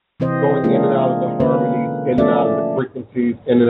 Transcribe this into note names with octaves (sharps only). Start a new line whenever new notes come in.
C3 E3 C4 C5 D#5
G#3 A#3 D4 F4 G#4
D3 A#3 C#4 B4
F3 A3 C#4 A4 D5 E5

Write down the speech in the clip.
going in and out of the harmonies, in and out of the frequencies, in and